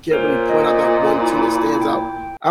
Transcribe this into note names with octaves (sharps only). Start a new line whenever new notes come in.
A#2 A#4 C5 C#5
D#5
E4
G5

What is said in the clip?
can't really point out that one team that stands out. I